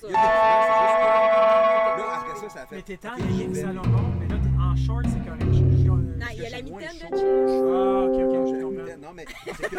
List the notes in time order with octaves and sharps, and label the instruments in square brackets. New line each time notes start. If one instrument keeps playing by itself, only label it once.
[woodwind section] B3 G#5 C#6 [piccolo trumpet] E5 [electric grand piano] A5
[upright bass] D3 F#3
A#2
F2
C2
A#3
C2 F#2
[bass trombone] C4 [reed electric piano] G4